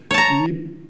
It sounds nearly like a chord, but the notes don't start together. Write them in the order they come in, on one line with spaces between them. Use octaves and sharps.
C#5 A5 A#5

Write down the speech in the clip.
e,